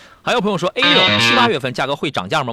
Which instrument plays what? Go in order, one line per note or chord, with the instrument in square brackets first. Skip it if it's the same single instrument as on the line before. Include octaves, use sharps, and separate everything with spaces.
[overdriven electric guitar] F3
F#3
G#2
A#2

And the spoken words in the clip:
还有朋友说：“A 六七八月份价格会涨价吗？